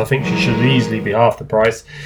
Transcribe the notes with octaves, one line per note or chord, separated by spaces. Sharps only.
E3 F#3 G#3 A#4